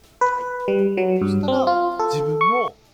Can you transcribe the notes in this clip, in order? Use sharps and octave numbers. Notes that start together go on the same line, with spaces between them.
B4
G3
F#3
G2
C4
F4
A4
C#6